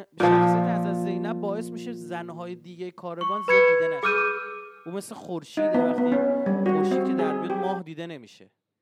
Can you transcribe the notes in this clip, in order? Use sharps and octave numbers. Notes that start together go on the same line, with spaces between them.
A#2 F3
C#6
B4 B5 G#6 C#7
G#4 D6 E6 F6 G6 D#7
D#4
B3
B3
C#4
G3
F#4
C4
G#4
G4